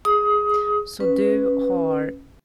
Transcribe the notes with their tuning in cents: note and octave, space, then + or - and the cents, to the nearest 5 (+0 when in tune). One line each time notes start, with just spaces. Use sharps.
G#4 +0 D#6 +25
C#4 +0 B4 +0